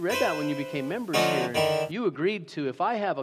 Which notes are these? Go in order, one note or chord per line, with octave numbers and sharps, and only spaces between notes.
E4 B4 C5
D3 F3 A3 C#4 D#4 F#4
D3 D#3 E4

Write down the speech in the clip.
read that when you became members here, and you agreed to if I have a